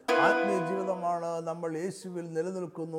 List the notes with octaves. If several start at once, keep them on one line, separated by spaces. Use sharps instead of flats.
B3 E4 F4 B4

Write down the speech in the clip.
ആത്മീയ ജീവിതമാണ് നമ്മൾ യേശുവിൽ നിലനിൽക്കുന്നു